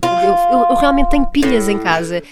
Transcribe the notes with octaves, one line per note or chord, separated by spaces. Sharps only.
F4
A2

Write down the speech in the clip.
Portanto, eu, eu, eu realmente tenho pilhas em casa.